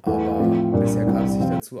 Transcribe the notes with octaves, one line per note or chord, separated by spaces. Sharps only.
E2 E3 A3
A2 F3 C4 F4
C2 A#2 G3 D4
C2 C3 G3 C4 E4
C3 F3 C4 F4